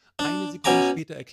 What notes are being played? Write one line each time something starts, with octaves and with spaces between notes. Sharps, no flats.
D4
B2 C#4 G#5 A#5 D6